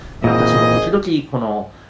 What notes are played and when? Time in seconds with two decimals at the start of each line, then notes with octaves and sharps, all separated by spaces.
0.24 G#1 A#2 E3 C4 G#4 D#5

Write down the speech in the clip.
ね、私も時々この